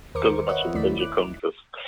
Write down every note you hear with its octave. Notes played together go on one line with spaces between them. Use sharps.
D#2 A#4 C5 D6 C#7
B4 C#5 D#5 E5 F#5
D#2 A3 E4 D5 B5 B6
D6 F#6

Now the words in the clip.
To zobaczymy. Będzie kongres.